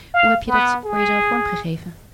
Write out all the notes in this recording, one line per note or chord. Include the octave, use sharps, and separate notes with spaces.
F5
B3
G#4